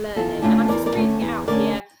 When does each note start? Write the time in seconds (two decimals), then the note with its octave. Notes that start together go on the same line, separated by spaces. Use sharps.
0.16 E2 F4 A4
0.42 D3 A3 C#4 D4 F4
0.68 E2 A#4 D5
0.86 A#4 D5
0.95 D3 A3 C#4
1.21 E2
1.48 D3 A3 C#4 A#4 D5